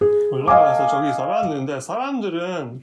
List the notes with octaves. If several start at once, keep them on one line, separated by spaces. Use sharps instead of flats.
G#4
D#5 F5 G#5 D6